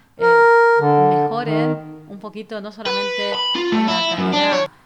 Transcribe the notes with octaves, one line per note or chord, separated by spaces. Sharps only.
A#4
D3
D#3
B4
B5
F4
A3
E4
F#2
D4
C#5